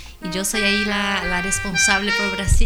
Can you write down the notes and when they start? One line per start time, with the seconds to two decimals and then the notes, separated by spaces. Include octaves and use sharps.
0.22 D#4
0.54 G4
0.87 G#3
1.22 G4
1.74 G5
2.07 A#4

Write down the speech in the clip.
y yo soy ahí la, la responsable por Brasil.